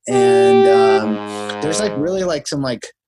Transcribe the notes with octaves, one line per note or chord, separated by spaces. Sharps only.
G4
G#2